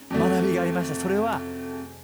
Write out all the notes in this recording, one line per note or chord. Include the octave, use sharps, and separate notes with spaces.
F2 F#3 A3